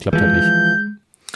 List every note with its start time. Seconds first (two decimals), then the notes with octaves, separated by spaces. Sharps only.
0.13 E3 F3 G#3 G6